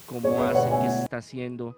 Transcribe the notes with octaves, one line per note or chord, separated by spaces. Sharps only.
B3 G#4 C#5
B4 E5
B2
C#5 F#5
F#5
B2 E5 G#5